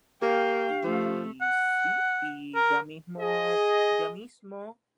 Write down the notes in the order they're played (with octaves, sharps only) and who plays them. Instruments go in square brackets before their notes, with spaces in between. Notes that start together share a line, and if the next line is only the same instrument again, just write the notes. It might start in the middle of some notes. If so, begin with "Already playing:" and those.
[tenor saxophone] A#3 [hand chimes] G4 [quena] F5 [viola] G5
[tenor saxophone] F3 [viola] A3
[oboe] F#5
A#4
[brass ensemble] G#4 D#5